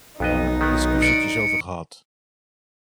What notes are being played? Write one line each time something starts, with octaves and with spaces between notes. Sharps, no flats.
B1 F2 B3 D#4 D#5
D#3 B3
D5 C#7 D7